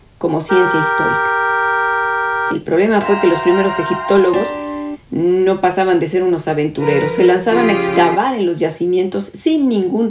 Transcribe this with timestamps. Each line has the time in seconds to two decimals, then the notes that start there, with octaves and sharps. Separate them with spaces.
0.49 G4 A#4
3.01 F#4 E5 F5 G5 A#5 C6
4.33 D4 G4
6.80 F3 A#4 B4
7.48 C#3 F3 F4 G4 G#4